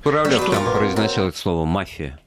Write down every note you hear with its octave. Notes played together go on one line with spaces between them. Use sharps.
F#3 G3 B3 C#6
A#2 D#3 D4 F#4 B4
G2 F4 G4 A#4
A#1 B4 F#5 C6 D6
A#3 C4
C4 F#4 A#4 C#5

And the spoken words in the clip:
Куравлев что... там произносил это слово «мафия».